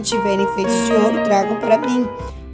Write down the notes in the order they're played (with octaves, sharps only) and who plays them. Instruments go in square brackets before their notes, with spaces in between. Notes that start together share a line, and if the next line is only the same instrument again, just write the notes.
[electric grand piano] A#4
A#4
[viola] A#3 [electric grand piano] C#5
[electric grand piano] D#5
D#5
G#4
A#4
B4